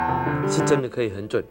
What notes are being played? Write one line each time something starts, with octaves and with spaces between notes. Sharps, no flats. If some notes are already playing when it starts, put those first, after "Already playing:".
Already playing: E2 A5
F1
D3
G3
D3